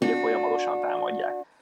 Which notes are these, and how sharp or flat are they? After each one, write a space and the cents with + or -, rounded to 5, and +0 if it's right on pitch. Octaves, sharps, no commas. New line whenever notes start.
D4 +0 F#4 -30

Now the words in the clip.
ugye folyamatosan támadják